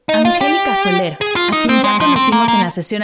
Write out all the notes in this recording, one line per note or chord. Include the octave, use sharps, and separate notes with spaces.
D#4
F4
G4
G#4
F4
D#4
C4
G#3
F3
C4
A#3
A#3